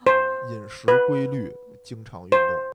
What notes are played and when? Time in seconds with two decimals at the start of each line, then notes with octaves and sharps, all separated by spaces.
0.07 C5
0.88 B4
2.32 C5